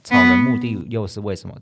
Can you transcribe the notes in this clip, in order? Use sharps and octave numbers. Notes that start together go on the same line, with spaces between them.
B3